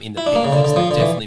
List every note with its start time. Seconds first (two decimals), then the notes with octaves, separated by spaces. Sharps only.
0.17 E4
0.26 D4
0.35 A#3
0.45 C#3
0.53 D3
0.65 D3
0.76 F3
0.91 D3
1.00 E3